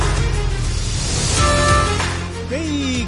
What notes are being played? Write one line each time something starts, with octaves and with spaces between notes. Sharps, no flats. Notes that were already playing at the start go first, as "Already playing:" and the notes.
D5 E6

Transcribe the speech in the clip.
Hey,